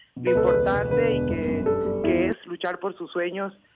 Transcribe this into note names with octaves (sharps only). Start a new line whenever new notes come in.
B2
B4
C#2 A4
B4
E2
B2
D3 B4
E1
G1
F#2
G3 A4
G3
E2 E4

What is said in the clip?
lo importante y que, que es luchar por sus sueños